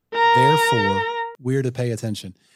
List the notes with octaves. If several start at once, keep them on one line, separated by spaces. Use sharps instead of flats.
A#4 A#5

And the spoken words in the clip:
therefore, we're to pay attention.